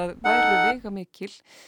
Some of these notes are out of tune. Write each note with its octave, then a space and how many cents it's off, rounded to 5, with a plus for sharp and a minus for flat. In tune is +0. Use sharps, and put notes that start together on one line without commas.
D#4 +0 A4 +0 F#5 +0